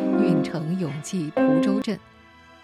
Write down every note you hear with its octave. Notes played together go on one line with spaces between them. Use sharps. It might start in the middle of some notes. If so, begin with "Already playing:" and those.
Already playing: G3 C4 D#4 G4
F4
C4